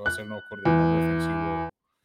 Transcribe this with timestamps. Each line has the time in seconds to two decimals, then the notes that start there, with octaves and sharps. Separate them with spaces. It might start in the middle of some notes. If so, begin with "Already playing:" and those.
0.06 F#6
0.65 E2